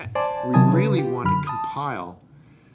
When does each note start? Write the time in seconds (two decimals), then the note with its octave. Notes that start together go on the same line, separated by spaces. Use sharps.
0.15 C5 D5 G#5 A5
0.54 C3 D#3 F#3 G#5 A5 D#6
0.72 C#3 B4
0.97 F4 G4
1.24 F#2 D3 B5 F6
1.47 A5 D#6